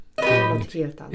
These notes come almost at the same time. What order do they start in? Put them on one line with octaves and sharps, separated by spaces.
D#5 B4 G4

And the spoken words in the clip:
Det är något helt annat.